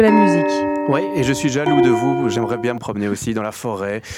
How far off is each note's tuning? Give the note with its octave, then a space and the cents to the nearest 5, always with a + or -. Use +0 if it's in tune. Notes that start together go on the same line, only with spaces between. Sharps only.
D4 +0 G4 -10 A#5 +0
F4 +0 F5 +30